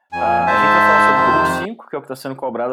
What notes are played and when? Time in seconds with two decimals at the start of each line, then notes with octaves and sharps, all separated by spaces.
0.13 F2 G#5
0.47 G#2 C5 E5 A5
1.15 F2 C3 D#3 C5